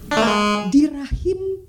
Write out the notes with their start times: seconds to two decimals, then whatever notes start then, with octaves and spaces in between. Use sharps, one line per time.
0.11 D4
0.17 A3
0.22 A#3
0.27 G#3